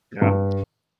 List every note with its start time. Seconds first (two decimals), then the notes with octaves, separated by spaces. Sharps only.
0.22 G2